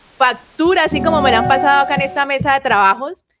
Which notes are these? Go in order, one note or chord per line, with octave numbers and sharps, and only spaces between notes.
E1 F#4
D5 G5